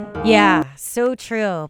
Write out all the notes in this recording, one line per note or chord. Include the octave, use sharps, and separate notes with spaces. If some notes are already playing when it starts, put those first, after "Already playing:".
Already playing: G#3
D#2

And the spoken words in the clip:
Yeah, so true.